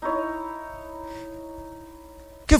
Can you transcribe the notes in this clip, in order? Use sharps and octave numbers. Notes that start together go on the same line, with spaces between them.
D#4 E4 C#5